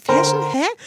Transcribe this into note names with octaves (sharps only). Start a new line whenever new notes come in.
D3 A#4 C5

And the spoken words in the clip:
Fashion? Hä?